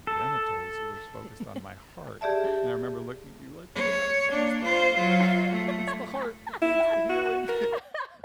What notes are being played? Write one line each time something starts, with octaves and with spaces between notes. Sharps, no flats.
A4
G4 G#4 D5 E5 A5
C#5
A#3 D4
F4 C5
F#3 F4
A3
E4
F#4
A#4